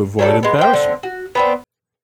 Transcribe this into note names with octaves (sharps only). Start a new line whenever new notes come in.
F#3 G3 A4
G#3 B3
C5 G5
D3 C4
F#4
B3 C4 D4